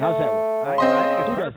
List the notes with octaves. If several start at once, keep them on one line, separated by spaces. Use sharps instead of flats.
A3
C#3
C4 D#5 C6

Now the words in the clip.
How's that work? I I think it's Who perfect.